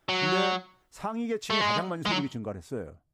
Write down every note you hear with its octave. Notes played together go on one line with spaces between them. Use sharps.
F#3
A3
G#3
G#3
F#3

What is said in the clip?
근데 상위 계층이 가장 많이 소득이 증가를 했어요.